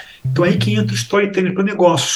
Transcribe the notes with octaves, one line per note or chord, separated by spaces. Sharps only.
C3
D3
E3
A#2